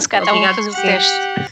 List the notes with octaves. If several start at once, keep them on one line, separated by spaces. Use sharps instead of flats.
C6 C#6
G4 F#5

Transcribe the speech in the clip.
Se calhar estavam a obrigado fazer o teste.